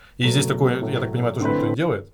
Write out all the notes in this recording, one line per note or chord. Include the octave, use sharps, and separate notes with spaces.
B2 F#3 A3
A2 F#3 A3
D3 A3 C4 E4 B4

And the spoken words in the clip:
И здесь такое, я так понимаю, тоже никто не делает.